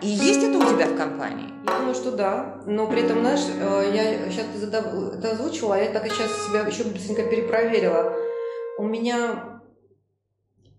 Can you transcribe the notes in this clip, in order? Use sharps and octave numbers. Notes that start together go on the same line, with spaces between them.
C#4 D#7
E3 A#3
F#3 A3
F#3 C4 D4
G#4 D#6
A#4 C5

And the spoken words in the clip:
И есть это у тебя в компании? Я думаю, что да. Но при этом, знаешь, э, я сейчас ты это озвучила, а я так сейчас себя еще быстренько перепроверила. У меня...